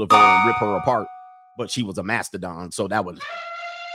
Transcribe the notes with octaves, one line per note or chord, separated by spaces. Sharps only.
F#5 A#5 D6 D#6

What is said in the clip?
of her and rip her apart. But she was a mastodon. So that was.